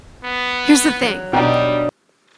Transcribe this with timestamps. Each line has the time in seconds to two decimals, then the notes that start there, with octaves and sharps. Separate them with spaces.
0.24 B3
1.01 F#3
1.33 B2 G3 D4 D#4 G5 A#5